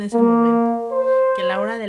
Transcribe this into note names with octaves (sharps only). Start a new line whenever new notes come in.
A#3
C5